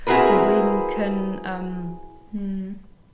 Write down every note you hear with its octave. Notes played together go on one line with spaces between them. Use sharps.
C4 E4 F#4 G#4 A#4 B4